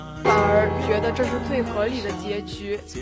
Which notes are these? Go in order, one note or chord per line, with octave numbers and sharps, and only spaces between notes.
F1 E3 G4 G#4 C#6 C7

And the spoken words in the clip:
反而觉得这是最合理的结局，